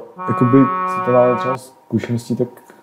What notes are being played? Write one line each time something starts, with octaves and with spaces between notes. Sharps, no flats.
F#3